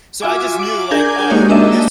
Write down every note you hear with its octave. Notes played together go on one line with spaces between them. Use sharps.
F4 F#4 E5 G#5 D6
D6 F#7
D4 G#4 A#4 G#5 G6
G#3 A#3 D#4 F#4 G4 C#5
A#3 D4 D#5 E5 A5